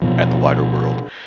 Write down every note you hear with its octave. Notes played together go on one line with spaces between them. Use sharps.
B2 F3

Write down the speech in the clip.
and the wider world.